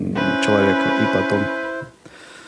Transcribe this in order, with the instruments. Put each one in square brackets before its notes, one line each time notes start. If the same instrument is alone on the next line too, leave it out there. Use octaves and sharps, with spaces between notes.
[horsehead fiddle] C#4 [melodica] E4 C5 [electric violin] B4